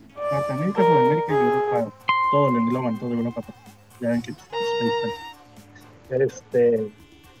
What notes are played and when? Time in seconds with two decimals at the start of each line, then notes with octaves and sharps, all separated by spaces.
0.18 D5
0.76 A#4
1.30 G#4
2.09 C6
4.54 A#4 A#5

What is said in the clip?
Norteamérica, Sudamérica y Europa, todo lo engloban, todo Europa. Ya ven que Este,